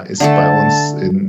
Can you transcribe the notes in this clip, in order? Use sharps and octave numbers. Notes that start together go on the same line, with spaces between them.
D3 A3 A4 A5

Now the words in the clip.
ist bei uns in,